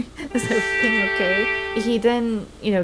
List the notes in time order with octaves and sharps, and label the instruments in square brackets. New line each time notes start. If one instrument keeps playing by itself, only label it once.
[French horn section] A3 G4